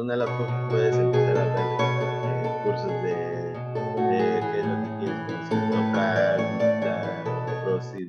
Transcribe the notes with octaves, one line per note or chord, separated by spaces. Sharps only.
B4
B2 C#5
B2
B2 F#4
B2
B2 G#4
B2 A4
B2 B4
B2 C#5
B2 A4
B2
B2 A4
B2
B2 G#4
B2
B2
B2
A2 A4
A2 F#4
E3 G#4
E3 G#4
A2
A2
E3
E3
A2 A4
A2 B4
E3 C#5
E3 D5
A2 C#5
A2 D5
E3 C#5
E3 B4
B2 A4
B2 C#5
B2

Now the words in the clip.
una laptop puedes empezar a ver eh, cursos de, qué es lo que quieres, como si tocar, mezclar o producir